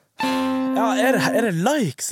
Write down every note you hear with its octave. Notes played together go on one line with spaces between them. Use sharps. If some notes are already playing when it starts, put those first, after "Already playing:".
C4 A5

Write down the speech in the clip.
Ja, er er det likes,